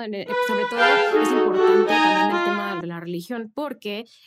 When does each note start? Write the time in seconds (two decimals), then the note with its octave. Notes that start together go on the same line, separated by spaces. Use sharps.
0.30 B4
0.77 G#4 B4 F5 G5 A5
1.10 D#4 F#4 G#4 A4
1.55 F#4 G4 A4
1.87 D#4 D#5 G#5 A#5
2.29 F4